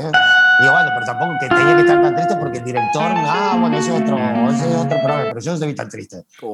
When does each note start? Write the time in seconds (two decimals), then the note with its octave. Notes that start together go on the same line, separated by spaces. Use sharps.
0.14 F#5
1.51 F4
2.77 G#5
3.00 A3
3.16 A5
3.34 G#4
3.52 A#3
3.73 F#4
3.96 A3
4.17 A2
4.35 A#3
4.59 C#3
4.91 E5
5.08 A4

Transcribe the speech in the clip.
¿eh?". Digo, bueno, pero tampoco que tenía que estar tan triste porque el director, ah, bueno, ese es otro, ese es otro programa, pero yo no te vi tan triste.